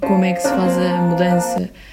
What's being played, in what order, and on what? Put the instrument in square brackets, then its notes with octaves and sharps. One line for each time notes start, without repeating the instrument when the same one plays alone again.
[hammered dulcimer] F3 [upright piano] C#4
[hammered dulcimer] A#3 D4 [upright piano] C#4
[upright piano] C4
C4
[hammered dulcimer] F3
A#3 D4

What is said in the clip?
Como é que se faz a mudança